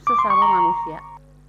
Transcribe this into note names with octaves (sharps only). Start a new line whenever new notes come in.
D6
C6
C#6
A#5